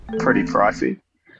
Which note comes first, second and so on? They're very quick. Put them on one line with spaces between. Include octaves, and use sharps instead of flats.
A3 A4 E3 B3 C4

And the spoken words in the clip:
pretty pricey.